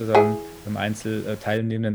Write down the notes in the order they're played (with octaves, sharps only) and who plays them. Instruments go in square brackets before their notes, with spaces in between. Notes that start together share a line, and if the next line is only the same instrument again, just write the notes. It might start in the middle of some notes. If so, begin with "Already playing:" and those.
[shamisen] E3 G#4